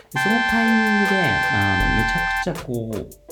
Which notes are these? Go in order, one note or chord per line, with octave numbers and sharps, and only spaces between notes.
G5 A5 C6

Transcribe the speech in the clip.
そのタイミングで、あのめちゃくちゃこう、